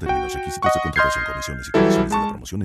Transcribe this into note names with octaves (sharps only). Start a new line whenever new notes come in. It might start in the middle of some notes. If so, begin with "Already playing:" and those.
F#4 G5
D#5 F#5 C#6
D#5 C6 F6 G6 G#6 C7
E3 F#3 G3 E4 A4
G#3 A5 C#6